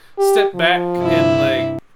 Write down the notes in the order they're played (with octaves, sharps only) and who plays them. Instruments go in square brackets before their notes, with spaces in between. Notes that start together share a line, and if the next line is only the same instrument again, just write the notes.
[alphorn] G4
F3
[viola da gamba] G2 C3 E4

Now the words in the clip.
step back and like